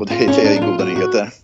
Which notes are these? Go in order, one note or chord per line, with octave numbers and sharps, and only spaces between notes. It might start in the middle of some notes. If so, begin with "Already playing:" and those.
F4
C#4
D4
D4
F4
F#4
F#4